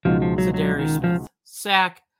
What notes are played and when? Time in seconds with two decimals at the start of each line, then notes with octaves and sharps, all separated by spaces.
0.05 C#2 B2 F3 G#3 D#4 F#4
0.22 F3
0.38 F#3
0.54 F#3
0.79 D#3
1.04 F3